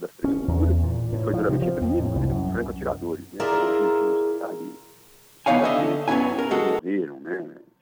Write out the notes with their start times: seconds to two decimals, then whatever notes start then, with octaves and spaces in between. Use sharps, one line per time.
0.24 C#4
0.48 E2
0.83 A#2
1.13 A2
1.33 F3
1.49 C3
1.62 F3
1.81 F2
1.99 A2
2.16 C2
2.31 F#2
3.40 E4 F4 G#4 A#4 D5 E5
5.46 E3 B3 D#4 C#5 F5 G#5
5.64 D3 D#5 E5
6.08 F#2 F#3 B3 C#4 E4 G#5
6.39 A#4
6.51 G#3 F#4 A4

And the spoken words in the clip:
das Três Culturas, que foi duramente reprimido, inclusive com franco-atiradores. Né? Até hoje, enfim, não se sabe, se sabe direito quantas pessoas morreram, né?